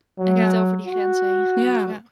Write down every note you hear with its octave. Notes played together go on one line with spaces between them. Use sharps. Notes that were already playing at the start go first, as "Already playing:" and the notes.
F#3
F#4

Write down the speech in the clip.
en Ja. niet over die grenzen heen gaan. Ja, Ja.